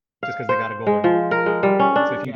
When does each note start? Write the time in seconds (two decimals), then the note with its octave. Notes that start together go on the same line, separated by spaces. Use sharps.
0.23 F5
0.49 C5
0.87 G#3
1.04 F3
1.31 A#4
1.46 G#3
1.63 G3
1.79 C#4
1.96 D4